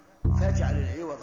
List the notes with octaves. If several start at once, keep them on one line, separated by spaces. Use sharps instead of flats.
B1 F2